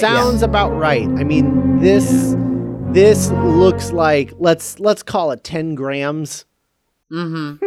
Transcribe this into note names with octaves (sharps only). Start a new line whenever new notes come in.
C#2 C#3 A3
A#3
F#1 F2 C#3 C4
A#1 A#2
F#1 F#2 C#3 B3
A#3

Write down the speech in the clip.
sounds about right. I mean, this this looks like let's let's call it ten grams Mm-hmm.